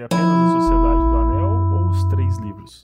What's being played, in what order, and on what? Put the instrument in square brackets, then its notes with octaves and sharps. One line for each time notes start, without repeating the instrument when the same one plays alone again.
[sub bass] F3 [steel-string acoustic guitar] E4
[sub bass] F1
A1
F#2